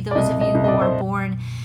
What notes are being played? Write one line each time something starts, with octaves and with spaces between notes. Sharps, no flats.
D5
C2 D#5
D#5
C2
D#5
D5
C5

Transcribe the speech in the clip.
those of you who are born